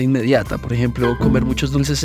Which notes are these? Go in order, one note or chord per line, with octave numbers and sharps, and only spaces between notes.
G4 B5 C6 F#6 G6
A1 D2 B2 F3 A3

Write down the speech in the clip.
inmediata, por ejemplo, comer muchos dulces